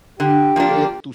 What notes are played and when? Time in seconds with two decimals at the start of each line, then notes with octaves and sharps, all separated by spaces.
0.19 D3 G4
0.56 F3 A#3 D4 F4